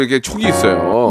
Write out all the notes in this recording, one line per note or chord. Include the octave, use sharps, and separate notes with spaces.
F#2 D#3 F#3 C#4 F4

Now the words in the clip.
이렇게 촉이 있어요.